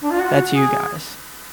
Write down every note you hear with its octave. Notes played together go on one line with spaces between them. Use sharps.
D4
F4
F#4
G#4